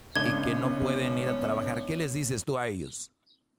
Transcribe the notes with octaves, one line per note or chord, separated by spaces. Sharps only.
G#1 C#3 B3 C#4 D4 G#6 G7